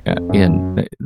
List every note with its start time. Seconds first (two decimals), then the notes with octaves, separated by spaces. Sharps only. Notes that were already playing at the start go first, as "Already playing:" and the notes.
0.08 F2
0.29 F#2
0.49 F#3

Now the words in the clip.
uh, in uh,